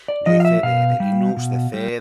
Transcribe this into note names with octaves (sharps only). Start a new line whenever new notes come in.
D5
F3 D#5
F5
E5
B2 F5
G3
B2
G3